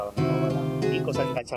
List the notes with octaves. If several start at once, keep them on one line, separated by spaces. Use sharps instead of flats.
D2 C3 D#3 E4 F#4
F4 G4
F#4 G#4
A4 B4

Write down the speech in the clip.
a lo mejor eran chicos, se han enganchado